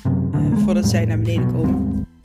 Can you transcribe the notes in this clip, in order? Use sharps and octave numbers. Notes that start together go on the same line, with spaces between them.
F#2 C3
A1 D2 D3
G#3 A#3
F2 A2 G3
F1 B1 B2
D#2 G#2 G3 C4